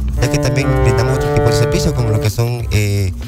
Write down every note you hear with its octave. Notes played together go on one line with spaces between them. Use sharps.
D3
C3
D3
D3